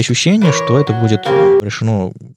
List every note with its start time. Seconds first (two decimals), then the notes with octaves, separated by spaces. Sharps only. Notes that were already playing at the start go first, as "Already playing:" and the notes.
0.41 E3 A#4 C#5
0.87 F#3
1.25 C#3 A#3 C4 G4